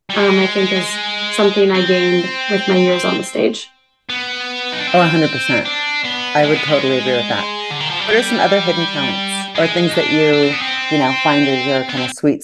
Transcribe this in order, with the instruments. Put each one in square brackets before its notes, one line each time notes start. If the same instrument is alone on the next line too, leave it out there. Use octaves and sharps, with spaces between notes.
[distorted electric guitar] G3
G#3
C4
B3
D#4
D4
C4
D4
B3
G#3
B3
G#3
D3
D#3
F3
G3
G#3
D#4
D4
D4
C4
B3
C4
B3
C4